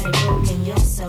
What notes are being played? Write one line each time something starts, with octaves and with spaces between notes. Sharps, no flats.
C#3
G#2
G2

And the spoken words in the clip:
they're broken, you're so